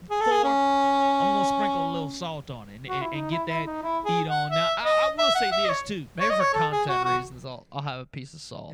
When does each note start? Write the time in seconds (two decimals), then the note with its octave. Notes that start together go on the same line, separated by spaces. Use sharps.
0.10 G#4
0.21 A4
0.31 G#4
0.44 C#4
2.88 F#4
3.02 E4
3.15 D#4
3.32 E4
3.49 E4
3.66 D#4
3.83 E4
4.05 G#4
4.28 F#5
4.50 E5
4.85 D#5
5.19 E5
5.35 F#5
5.52 E5
5.65 D#5
5.70 C#5
6.20 C#5
6.30 D#5
6.40 C#5
6.54 A4
6.71 G#4
6.88 F#4
7.05 F#4